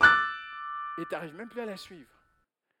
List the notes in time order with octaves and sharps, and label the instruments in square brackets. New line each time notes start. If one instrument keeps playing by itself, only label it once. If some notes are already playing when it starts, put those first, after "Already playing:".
[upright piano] D6 E6 F#6 A6